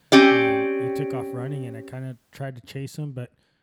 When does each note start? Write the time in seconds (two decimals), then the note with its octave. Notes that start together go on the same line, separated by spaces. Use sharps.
0.12 C4 C#4 G4 D5